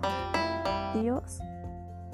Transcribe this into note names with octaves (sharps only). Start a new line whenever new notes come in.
G3
E4
G3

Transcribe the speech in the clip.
Dios